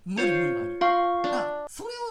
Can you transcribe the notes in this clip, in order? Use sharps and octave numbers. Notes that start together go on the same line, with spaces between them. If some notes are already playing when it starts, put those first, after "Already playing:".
F4 C5 C#5
F4 F5 C6 C#6
D4